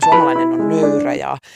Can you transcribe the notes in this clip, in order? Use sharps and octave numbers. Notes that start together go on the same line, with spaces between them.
A5
E4 B4 B5
E4
G#3
D4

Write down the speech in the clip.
Suomalainen on nöyrä ja,